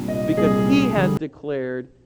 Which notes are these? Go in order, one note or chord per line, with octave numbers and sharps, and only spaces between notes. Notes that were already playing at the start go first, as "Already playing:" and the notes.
Already playing: C2 A#2 G3 D4
D#5
C2 A#2 G3 D4 G#4
D3 G3